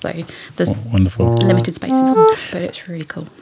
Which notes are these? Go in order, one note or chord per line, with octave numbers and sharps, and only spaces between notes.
A#2
C4
A4